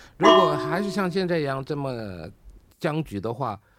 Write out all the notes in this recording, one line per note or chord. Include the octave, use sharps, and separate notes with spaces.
D#4 F#4 E5 B5 C6 D6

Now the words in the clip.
如果还是像现在一样这么僵局的话，